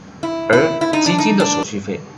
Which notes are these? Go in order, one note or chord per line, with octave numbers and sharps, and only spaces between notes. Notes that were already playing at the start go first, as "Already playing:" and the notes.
E4
E4
E4
D#4
D4
D#4
D4